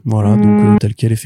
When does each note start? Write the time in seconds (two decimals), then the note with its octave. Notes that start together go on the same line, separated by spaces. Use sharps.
0.23 G#3